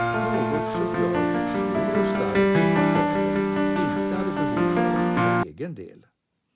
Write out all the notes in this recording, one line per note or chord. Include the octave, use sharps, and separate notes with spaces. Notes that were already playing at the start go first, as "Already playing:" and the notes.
Already playing: A#2 F4
A3
A3
A3
F3
F3
D4
A#3
G3
E4
G3
G3
G3
E3
D4
D4
G3
G3
D4
D4
G3
G3
D4
F3
A#3
F3
A#2